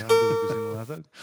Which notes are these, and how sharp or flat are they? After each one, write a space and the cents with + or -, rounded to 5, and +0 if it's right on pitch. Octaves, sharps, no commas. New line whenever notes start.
A#4 -35 D6 -30